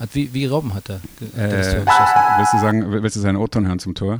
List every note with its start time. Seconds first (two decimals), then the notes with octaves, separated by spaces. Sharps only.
1.87 F#5 G#5 A5 B5 E6 F#6
2.16 G#5